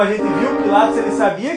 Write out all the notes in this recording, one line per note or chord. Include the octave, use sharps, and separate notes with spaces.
C#4 D4 G4 A#4 D5 D#5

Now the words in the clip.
a gente viu, Pilatos ele sabia